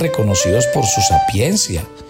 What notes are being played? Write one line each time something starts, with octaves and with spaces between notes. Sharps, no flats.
C5
C5
D5
G5
G5
G5